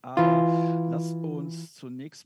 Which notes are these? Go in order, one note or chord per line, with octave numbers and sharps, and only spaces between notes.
E3 F4